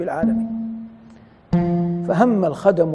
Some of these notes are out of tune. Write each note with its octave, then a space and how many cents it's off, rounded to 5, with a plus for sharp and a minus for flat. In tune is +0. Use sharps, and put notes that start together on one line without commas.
A3 +45
F3 -15